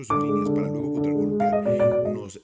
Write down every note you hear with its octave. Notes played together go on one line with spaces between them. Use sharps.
D3 D6
G#3
D3
D3
D3
D3
G#3
G#3
F5
G#3 D#5
B2 D5
D5
B2
D5
G#3 D#5